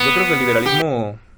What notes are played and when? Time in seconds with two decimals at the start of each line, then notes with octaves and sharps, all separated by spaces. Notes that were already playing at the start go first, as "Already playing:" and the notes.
Already playing: B3
0.66 G4